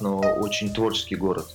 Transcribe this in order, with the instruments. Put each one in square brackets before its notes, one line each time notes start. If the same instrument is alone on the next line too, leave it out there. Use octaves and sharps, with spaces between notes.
[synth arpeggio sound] D#5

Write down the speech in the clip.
но очень творческий город,